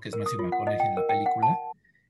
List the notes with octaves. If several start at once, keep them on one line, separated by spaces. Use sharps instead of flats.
A#4
D#6
F4
F#5
D#5
G5
A#4
G5
F#5
A5